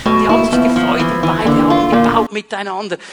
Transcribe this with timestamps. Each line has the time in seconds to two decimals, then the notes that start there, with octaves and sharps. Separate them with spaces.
0.06 B2 A3
0.29 A#3 E4
0.53 F3 B3
0.76 F3
0.99 E3
1.23 E3
1.46 D3 A#3
1.70 F4
1.92 A#2 A#3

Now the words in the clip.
Und die haben sich gefreut und beide haben gebaut miteinander.